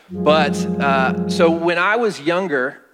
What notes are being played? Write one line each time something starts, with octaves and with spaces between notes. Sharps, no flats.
F#2 F3 G#3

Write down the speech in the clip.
But uh, so when I was younger,